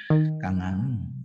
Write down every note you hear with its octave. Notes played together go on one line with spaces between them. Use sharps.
D#3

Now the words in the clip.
kang anu